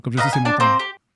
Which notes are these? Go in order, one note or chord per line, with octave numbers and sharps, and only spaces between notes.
B4 D#5 F5 A#5
G#5
D4 D5 A5
A#3 C4 C5
G4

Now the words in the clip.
Comme je sais, c'est mon temps, là.